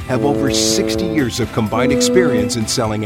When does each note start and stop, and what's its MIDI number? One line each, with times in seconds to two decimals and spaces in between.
0.14 1.26 45
1.76 2.51 59